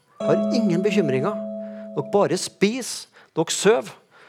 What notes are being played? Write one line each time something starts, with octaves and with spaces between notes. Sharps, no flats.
G#3 C#5 E5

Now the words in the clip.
Har ingen bekymringer. Dere bare spiser, dere sover.